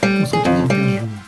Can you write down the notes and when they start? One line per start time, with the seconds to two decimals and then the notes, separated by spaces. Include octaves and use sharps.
0.03 G3
0.33 G#4
0.45 F2
0.70 G3